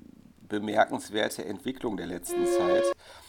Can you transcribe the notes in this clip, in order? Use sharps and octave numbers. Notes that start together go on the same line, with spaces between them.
F4 C#5